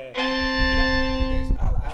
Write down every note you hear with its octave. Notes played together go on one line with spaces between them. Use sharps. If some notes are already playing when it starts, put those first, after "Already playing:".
C4 A5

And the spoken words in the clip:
ei.